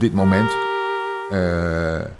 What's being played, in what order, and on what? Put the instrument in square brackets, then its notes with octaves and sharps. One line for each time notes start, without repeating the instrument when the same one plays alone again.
[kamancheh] G4 [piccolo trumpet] A#4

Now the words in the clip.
dit moment. Uh,